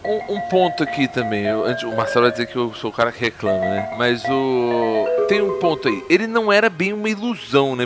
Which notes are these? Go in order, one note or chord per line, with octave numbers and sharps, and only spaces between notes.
F5
F#5
F5
D#5
F5
F5
F#5
F5
E5
D5
C#5
D5
D#5
E5
F5
F#5
F#5
F5
D#5
F5
E5
B4
G#4
G4
F#4
F#4
F#4